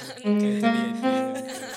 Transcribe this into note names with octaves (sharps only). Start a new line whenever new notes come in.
G#3
A#3
C4